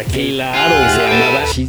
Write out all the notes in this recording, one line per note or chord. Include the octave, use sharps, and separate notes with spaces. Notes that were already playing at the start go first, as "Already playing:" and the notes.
F4 G4 E5 F#5 G#5 F#6
A4 B4 G5 A5